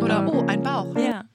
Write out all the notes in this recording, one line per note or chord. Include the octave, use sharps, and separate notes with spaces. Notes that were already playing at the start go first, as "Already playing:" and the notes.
Already playing: A2 E3 G3 C4
C#3 F3 A#3 C#4
A#3 D4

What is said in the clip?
Oder, Aber- oh, ein Bauch. Ja.